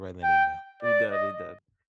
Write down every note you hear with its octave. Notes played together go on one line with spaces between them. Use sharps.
G5
D5
D#5